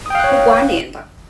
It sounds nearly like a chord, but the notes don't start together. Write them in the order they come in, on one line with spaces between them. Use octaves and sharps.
D#6 G5 F5 F#6 C#5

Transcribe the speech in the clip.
不关联的。